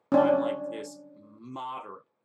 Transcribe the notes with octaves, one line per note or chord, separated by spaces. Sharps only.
C#4 D4